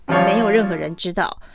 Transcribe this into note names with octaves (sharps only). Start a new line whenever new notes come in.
C#3 F3 G3 F4 C#5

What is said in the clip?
没有任何人知道。